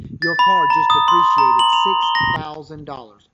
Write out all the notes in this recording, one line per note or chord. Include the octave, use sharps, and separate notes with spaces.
A6
B5
A#5
D#6
C6
A#5
F#7
F7
G7
A#6